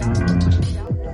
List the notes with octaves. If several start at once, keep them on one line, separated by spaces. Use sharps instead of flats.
A#2
F#2
F2